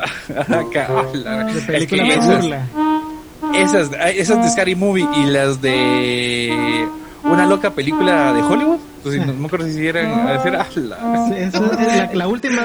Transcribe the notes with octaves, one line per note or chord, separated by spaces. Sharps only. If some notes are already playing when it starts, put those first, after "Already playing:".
A#2
C3
A3
A#3
C4
A#3
D#4
D#4
D4
A#3
D4
C4
D4
D#4
D4
D#4
D4
D#4
D4
A3
A#3
C4
A#3
F#3
G3
A3
A#3